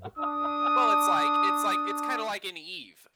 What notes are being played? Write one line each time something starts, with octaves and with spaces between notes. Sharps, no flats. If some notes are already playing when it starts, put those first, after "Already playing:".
D4 D#6